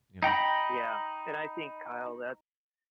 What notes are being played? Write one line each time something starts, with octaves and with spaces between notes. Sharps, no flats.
D#4 G5 A#5 B5